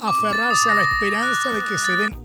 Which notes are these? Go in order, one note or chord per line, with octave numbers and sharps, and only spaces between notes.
D6
A6
D#6
A#6
F#6
A6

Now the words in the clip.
aferrarse a la esperanza de que se den